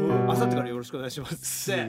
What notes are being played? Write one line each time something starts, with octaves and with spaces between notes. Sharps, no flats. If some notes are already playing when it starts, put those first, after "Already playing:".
Already playing: G3
B2
B3